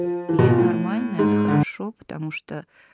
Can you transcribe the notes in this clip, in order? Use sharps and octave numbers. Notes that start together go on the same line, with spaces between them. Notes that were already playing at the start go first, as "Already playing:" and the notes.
Already playing: F3
E3
B2
A#2
A2
G#2
D3